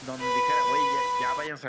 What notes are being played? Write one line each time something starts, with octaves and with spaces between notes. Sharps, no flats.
B4 B5